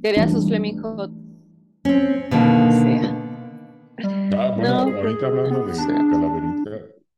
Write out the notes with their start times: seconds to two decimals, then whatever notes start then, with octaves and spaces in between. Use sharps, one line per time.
0.17 E3 G3 A3 D4
1.85 C4 C#4
2.31 B2 D3 D#3 A#3
4.03 G3
4.86 G#4
5.50 B3
5.78 D4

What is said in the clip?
Quería sus Fleming Hot. O sea, Ah, bueno, No, ahorita hablando de calaverita,